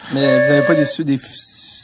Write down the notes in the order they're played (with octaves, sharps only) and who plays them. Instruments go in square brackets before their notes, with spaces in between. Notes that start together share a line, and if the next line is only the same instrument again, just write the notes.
[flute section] C#5 D5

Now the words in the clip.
Mais vous avez pas des, des,